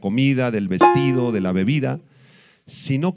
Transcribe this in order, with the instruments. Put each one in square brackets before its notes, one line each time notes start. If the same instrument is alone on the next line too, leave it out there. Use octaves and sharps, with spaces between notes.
[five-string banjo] F4 G#5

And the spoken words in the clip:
comida, del vestido, de la bebida, sino